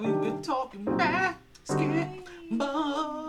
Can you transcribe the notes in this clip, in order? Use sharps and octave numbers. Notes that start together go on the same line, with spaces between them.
C3 D#3 G3 D4 G4
C2 A#2 F#3 C4 D#4
D3 G3 C4 D#4 F#4